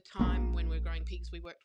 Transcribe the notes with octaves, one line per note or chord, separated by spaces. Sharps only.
A#1 A#3